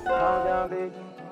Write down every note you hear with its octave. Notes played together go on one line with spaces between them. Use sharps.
D#4 C5 F5 F#5